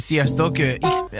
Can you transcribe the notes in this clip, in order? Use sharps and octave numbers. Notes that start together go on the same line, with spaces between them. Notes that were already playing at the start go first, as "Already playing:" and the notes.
F1
F#4 F5 C6